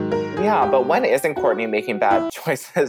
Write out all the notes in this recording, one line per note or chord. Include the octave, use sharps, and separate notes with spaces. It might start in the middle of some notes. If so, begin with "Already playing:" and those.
Already playing: G#2 D#3 F#3
A#4
G#4
G4
F#4
E4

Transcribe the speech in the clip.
Yeah, but when isn't Courtney making bad choices?